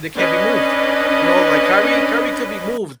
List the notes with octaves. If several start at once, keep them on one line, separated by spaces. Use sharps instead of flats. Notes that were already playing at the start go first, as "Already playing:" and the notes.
C#4 D4 B4 D#5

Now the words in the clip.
that can't be moved. You know, like Kyrie, Kyrie could be moved,